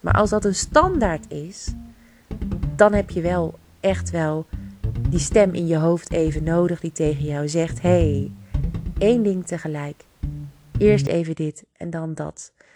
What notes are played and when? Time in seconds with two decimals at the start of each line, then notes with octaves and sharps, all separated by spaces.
0.09 G2
0.25 E3
0.41 E3
0.62 E3
0.72 F3
0.83 D3
0.94 G3
1.04 A3
1.67 A#3
2.31 A3
2.42 G3
2.51 F3
2.63 D3
2.94 F2
3.10 E2
3.26 E2
3.90 F2
4.53 G2
4.84 A2
4.95 A#2
5.05 C#3
5.15 D3
5.31 F3
6.11 E3
6.27 D3
6.36 E3
6.46 D3
7.05 C#3
7.69 A#2
7.85 A2
8.01 G2
8.54 D3
8.63 E3
8.74 E3
8.86 F3
8.96 E3
10.23 D3
10.75 A#2
10.86 C#3